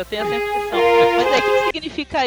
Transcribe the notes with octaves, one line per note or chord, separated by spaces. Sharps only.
G#4
F4 A#4
G#4 C5